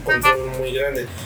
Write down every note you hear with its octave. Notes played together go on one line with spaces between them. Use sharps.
D#4
D4